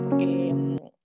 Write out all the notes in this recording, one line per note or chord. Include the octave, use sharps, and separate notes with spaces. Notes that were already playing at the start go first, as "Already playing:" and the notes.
Already playing: C#3 F#3 A#3
C#4
C#3